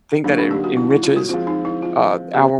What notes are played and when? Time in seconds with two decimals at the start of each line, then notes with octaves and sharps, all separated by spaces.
0.24 D3 F#3 A#3 D4 D#4 F#4
0.38 D4
0.51 G4
0.64 F#4
0.77 E4
0.91 E4
1.03 F4
1.16 F#4
1.29 F3 G#3 C4 F4
1.47 D#4
1.65 E4
1.82 F4
2.34 C#3 B3 G4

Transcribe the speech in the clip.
think that it enriches uh, our